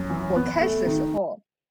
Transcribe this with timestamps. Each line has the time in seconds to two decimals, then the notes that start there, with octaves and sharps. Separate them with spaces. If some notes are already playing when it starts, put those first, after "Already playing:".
Already playing: F#2
0.10 E3
0.36 B3
0.61 A3
0.86 D#3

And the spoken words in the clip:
我开始的时候